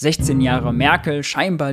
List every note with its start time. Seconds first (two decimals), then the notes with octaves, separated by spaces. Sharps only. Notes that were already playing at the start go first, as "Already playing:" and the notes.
0.19 D1 C3 D#3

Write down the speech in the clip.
16 Jahre Merkel scheinbar